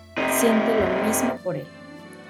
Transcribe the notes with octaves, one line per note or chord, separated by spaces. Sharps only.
C3 D#4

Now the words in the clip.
siente lo mismo por él.